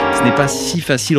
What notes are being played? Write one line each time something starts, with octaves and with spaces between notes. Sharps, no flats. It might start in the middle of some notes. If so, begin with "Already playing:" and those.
Already playing: D3 D#3 G3 A#3 C#4
C#3
C3
C3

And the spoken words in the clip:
n'est pas si facile.